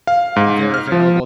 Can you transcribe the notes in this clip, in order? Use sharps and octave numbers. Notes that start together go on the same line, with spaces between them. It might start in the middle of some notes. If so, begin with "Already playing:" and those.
F5
G#2
F6
F3